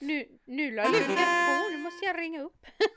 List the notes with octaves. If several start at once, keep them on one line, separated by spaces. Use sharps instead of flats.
C4
E3
C#4
G3
F4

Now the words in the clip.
nu, nu la Lukas på, nu måste jag ringa upp.